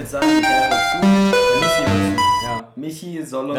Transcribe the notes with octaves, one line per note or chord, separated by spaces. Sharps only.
D#4
G5
F5
G3
B4
E5
G2
B5